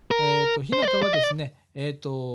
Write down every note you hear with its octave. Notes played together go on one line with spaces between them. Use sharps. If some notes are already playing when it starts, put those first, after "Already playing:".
A#4
C5
D5
C5
D5
D#5
D5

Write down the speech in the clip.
えっ、と、ひなたはですね、えっ、と、